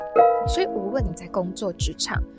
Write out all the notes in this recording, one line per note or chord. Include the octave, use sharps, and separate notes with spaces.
A#4 B4 F5